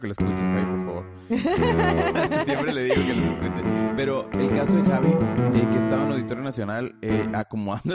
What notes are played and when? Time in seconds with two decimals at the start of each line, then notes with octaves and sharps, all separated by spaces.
0.20 F#2
1.58 E2
2.96 F#2
3.19 E2
3.42 F#2
3.65 A2
4.34 G2
4.51 A2
4.68 G3
4.86 F#3
5.03 E3
5.21 A2
5.37 B2
5.55 A2
7.10 A2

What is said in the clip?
que lo escuches, Javi, por favor. Siempre le digo que los escuche. Pero el caso de Javi, eh, que estaba en Auditorio Nacional, eh, acomodando